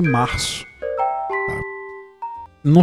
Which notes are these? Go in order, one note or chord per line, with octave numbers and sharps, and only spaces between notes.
A#4 G6 G#6 D7
F#6 C7 C#7
A#4 C5 D5
E5 G5 A#5 E6
G4 A5 C6 B6
A#5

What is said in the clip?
março. Tá? Não